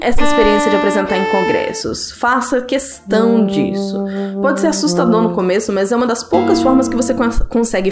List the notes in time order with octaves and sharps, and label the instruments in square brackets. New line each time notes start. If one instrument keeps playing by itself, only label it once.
[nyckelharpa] D4
A4
[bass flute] G3
F3
[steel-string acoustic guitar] G2 A#3 E4 F5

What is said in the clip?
essa experiência de apresentar em congressos. Faça questão disso. Pode ser assustador no começo, mas é uma das poucas formas que você cons consegue